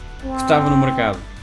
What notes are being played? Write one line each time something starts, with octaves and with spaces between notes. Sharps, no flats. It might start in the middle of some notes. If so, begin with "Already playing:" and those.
C4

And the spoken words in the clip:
que estava no mercado.